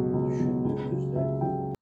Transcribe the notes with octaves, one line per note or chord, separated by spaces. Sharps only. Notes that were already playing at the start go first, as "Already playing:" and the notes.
Already playing: C#2 B2 F#3
C#2
B2 F#3
C#2
C#3 F#3
C#2 E5
C#3 F#3 G5